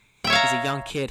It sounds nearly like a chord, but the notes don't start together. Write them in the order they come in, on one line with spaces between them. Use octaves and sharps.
G5 E5 C#5 F5 A#5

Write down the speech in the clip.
He's a young kid.